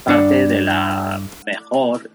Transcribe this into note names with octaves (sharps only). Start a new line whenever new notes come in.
G2 D4 F#5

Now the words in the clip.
parte de la mejor